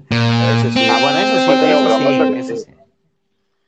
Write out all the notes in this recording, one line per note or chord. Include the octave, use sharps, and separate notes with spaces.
A#2
C4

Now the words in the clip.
Ese sí. Ah, bueno, eso sí, Después eso sí, eso sí.